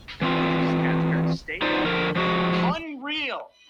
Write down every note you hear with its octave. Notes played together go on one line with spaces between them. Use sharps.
E3 C4 F4
D#4 F4 C5 D5
D3 F3 A#4
F3 G#3 F#4